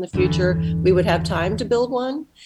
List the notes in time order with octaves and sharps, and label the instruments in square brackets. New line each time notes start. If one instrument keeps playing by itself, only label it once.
[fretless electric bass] G1 E2 D3 E3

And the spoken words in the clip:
the future, we would have time to build one.